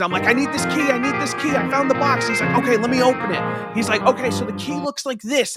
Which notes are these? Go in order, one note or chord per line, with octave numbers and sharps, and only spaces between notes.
G2 D#3 C4
C4
C#4
D#4
F2 D#3 F4
G4
A#2 F3 G#4
G4
C#4
F2 D#3 C4
C4
D#4
A#2 F3 C4
G#4
A#4
C5
F2 C#3 F3 C#5
C#5
F2 D#3
D#4
C4
A#3
A#2 F3 G#3
G2 D#3
G#3
G3
G2 F3
F3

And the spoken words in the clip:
I'm like, I need this key. I need this key. I found the box. He's like, okay, let me open it. He's like, okay, so the key looks like this.